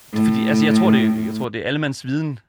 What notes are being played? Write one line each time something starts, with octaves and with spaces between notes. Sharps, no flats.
A2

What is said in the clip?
fordi, altså, jeg tror, det, jeg tror, det er allemands viden.